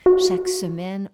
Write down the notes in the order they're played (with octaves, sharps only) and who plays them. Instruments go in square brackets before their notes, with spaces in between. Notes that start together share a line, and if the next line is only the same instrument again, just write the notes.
[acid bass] F#4